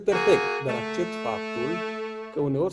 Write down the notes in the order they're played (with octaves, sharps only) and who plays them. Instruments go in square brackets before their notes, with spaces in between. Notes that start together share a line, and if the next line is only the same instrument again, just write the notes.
[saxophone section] A#3 F#4 G#4
A3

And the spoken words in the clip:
perfect, dar accept faptul că uneori